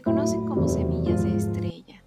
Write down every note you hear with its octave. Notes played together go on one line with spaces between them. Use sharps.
A2 F#3 E4
E2 C3 D#3 F#3
G#2 F3 F4